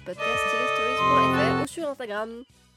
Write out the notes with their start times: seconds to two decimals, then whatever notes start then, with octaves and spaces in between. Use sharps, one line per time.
0.18 A4 D5 D#5
0.99 F2 C3 C6
1.32 F#4 A4 A5